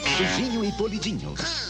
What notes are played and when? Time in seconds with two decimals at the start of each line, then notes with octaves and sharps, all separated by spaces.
0.07 C#3
0.14 F#3
0.20 F#2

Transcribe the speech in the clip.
Sujinho e Polidinho.